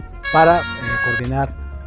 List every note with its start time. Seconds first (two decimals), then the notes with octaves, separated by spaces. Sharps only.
0.24 C#5
0.53 A#4
0.83 C#5